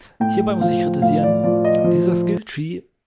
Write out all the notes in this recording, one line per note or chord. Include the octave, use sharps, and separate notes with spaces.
A2 G5
F3 F5
A2 F5
D5
F3 D5
D#5
F3